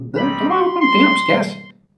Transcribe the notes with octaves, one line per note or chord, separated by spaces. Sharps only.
G3 C4 D#4 B5
C6
C6